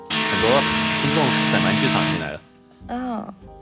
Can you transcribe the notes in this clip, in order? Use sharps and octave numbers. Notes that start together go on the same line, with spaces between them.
D#3 A3